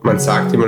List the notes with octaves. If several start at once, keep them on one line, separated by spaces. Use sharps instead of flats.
C#3 F#3 B3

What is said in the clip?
man sagt immer